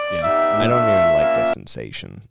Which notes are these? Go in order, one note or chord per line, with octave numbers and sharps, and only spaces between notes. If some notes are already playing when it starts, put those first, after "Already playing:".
Already playing: D5
B3 D#4 G4 E5
A3 D4 F4 E5
A#3 C#4 F4